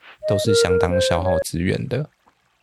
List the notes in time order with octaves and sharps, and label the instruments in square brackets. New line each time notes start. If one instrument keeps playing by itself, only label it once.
[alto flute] D#5
A#4
A#4
C5
D5
C#5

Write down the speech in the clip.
都是相当消耗资源的。